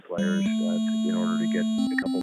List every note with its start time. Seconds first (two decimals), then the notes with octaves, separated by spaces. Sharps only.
0.18 G3
0.46 A3
1.78 C4
2.06 C4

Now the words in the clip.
players uh, to, in order to get a couple